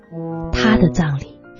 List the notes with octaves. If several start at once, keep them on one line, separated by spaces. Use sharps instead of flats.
E3
B2